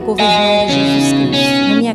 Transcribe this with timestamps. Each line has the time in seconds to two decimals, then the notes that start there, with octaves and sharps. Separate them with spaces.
0.19 D#5 G#5
0.69 C#3 C#4
1.33 C#4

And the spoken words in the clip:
governar é Jesus Cristo. Na minha